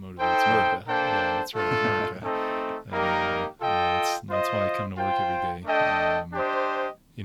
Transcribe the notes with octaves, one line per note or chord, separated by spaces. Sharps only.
D#4 A4 C5 G5
A#3 D4 A4 C5 G5
A3 D4 F4 A4
A3 C4 D#4 A4
G3 A#3 D#4 G4 A#4
F4 A4 D#5 G5
F4 C5 D#5
F4 C5 G5
A3 D4 A4 D#5 G5
D4 G4 C5 D#5